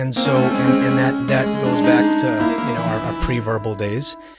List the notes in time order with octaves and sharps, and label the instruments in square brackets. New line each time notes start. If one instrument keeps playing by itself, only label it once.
[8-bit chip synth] A#3 [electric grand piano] C4
[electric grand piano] C#4
[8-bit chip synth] A3 [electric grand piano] C4
[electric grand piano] C#4
C4
[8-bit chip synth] G#3 [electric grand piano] C#4
[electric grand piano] C4
C#4
[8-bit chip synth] G#3
[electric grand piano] D4
D#4
[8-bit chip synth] A#3 [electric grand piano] E4
[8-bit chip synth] A#3
E3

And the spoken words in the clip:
and so and and that that goes back to you know our, our pre-verbal days